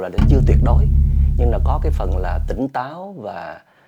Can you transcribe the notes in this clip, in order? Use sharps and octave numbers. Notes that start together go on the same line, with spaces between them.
D1 C#2